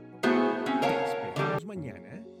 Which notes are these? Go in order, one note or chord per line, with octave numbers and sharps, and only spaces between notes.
A3 B3 E4 F#4 G#4 C5
C4 C#4
A#4 C#5 F5 F#5 A5
D3 E3 G3 D4